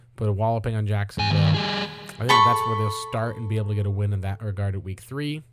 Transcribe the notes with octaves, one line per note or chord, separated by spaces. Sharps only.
E2 G#5
D#2
G3 G#4
A4 B5 C#6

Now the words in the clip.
put a walloping on Jacksonville. I think that's where they'll start and be able to get a win in that regard at week three.